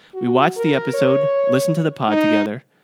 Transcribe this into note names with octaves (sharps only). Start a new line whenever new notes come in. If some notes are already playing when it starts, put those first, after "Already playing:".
F#4
A#4
C#5
D#4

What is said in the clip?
We watched the episode, listened to the pod together.